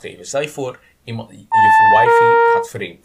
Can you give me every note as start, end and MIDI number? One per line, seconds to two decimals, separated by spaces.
1.52 2.05 81
2.06 2.62 70